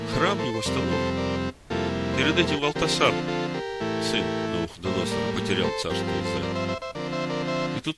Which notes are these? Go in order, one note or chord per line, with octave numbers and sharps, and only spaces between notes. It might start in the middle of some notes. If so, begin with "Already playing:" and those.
Already playing: A2 E3 A#3
A4 C5
A4 C5
C5
F2 C3 G3 C4 A#4 D5
A4 C5
A#4 D5
F2 C3 G3 A#3 E4 F4 A4
C5
A#4 D5
A4 C5
G4 A#4
F4 A4
D3 F3 C4 G4 A#4
F4 A4
F4 A4
G4 A#4
A2 E3 A3 E4
A2 G3 A#3 C5 E5
A#4 D5
A4 C5
G2 F3 C4 G4 A#4
G4 A#4
A4 C5
A#4 D5
C5 E5
C5 E5
C5 E5
D3 F3 C4 A#4 D5
C5 E5
A#4 D5
C5 E5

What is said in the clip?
Храм не восстановлен. Перед этим Валтасар, сын Навуходоносора, потерял царство из-за этого. И тут